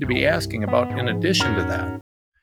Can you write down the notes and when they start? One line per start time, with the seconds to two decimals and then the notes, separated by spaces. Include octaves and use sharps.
0.03 C2 G2
0.67 B3
0.90 G#2
1.09 F3
1.40 F2 C#4 F#4 A#4